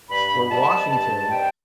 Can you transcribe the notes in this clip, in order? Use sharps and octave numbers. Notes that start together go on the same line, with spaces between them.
G2 B5
D#3 G3 C4 A5
G2 A5
D#3 G3 C4 G5